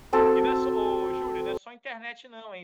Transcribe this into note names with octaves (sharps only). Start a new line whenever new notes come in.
C4 F#4 A4